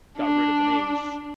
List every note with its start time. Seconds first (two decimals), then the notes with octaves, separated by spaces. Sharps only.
0.18 D4